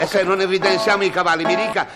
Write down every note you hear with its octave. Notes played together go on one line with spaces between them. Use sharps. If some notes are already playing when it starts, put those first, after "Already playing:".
A3 C#4
A3 C#4